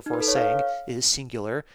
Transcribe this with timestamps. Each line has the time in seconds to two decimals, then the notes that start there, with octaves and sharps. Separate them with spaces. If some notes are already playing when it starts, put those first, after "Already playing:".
0.06 D#4
0.13 B4
0.21 A4
0.28 C#5
0.35 F5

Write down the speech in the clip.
for saying is singular.